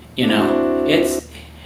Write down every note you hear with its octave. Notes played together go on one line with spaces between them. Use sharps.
D4
C4 E4
D4 F#4
C4 E4